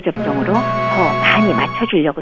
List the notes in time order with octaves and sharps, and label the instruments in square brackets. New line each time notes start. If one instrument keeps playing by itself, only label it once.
[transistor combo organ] B2 F#3 G#3 [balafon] A3 G#4 D#5
[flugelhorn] E5 [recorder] C#6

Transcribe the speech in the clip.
접종으로 더 많이 맞춰주려고